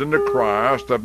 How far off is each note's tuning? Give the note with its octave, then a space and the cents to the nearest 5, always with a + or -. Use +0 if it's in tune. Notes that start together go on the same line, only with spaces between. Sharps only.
G#4 -45